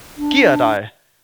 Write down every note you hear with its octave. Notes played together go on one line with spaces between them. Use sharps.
D4
D4